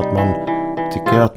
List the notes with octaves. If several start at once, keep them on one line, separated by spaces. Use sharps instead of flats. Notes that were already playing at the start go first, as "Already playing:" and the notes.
Already playing: C3 G3 D#4
E3
E3
E3
C3 F4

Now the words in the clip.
att man tycker att